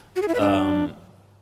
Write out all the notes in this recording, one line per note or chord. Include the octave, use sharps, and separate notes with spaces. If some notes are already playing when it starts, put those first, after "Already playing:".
F#4
G#4
E4
B4
D4